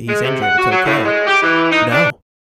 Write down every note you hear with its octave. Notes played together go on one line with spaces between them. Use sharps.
G#3
C3
F#5
F#4
F#3
A2
G#3
G4
E3
D#4
D4